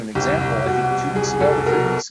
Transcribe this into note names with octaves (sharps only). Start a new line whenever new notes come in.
C2 G4
C2
B2 F#4
G3
C2 G#4
C2 A4
B2 A#4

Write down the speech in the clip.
an example, I think two weeks ago or three weeks